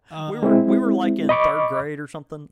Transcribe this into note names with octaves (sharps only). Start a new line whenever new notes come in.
G#3 C4 E4
D#5 B5 C#6 D6